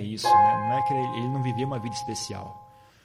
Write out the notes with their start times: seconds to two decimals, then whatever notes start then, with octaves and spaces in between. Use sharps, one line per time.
0.24 C5 G#5 C6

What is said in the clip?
isso. Né? Não é que ele, ele não vivia uma vida especial,